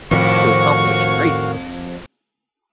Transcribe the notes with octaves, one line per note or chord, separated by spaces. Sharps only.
F2 A2 D#3 F#4 F5 C#6